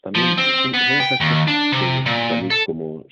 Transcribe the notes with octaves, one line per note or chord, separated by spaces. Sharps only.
F3
C4
B3
G5
D#2
D4
C3
A#2
A4